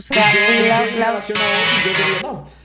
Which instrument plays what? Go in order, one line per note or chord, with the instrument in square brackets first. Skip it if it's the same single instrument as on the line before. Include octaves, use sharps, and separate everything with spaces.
[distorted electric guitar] A#3
G#3
F#3
F#3
E3
D#3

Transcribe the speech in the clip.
sea... Y yo, en relación a Ozzy, yo diría, no,